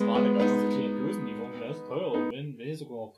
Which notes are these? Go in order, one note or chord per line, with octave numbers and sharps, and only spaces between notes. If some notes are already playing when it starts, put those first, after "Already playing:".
Already playing: G#3 B3
G#3 B3
B3 D#4
B3 D#4